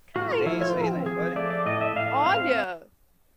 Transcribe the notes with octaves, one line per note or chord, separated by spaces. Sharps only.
A2 F#4
F4
F3 E4
F4
C4
F3 G#4
A3 D5
D5
A2 D#5
E5
A2 F5
C4 F5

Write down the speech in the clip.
Tem isso aí na então. história? Olha,